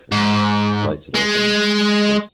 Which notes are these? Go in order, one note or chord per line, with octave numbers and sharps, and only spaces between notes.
G#2
G#3